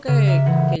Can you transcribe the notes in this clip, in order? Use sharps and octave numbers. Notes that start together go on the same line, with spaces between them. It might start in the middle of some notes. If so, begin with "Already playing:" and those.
C#3
E5
E3 F#5